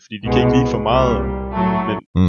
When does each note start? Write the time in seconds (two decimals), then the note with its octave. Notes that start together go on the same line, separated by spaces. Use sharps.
0.22 C2 B2 G#3
0.88 C2 A#2 G3
1.53 A2 F#3 A3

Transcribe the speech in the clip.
Fordi de kan ikke lide for meget, men Mm.